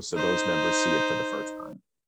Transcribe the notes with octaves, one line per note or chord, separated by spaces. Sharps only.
D#4 C5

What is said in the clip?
So those members see it for the first time.